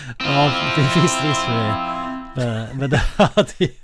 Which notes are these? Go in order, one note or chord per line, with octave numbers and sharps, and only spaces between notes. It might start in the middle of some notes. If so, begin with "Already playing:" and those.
C4 E4 F4